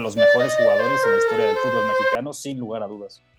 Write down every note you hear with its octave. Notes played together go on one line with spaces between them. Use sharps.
D5
D#5
D5
C5
C5
A#4
A4
C5